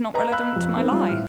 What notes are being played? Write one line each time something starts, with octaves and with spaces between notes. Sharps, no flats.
B4 D#5 A#5
F5 B5 E6 F#6
F2
B3 C4 D#4
G3 C#4 F4
A2 F6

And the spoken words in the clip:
not relevant to my life.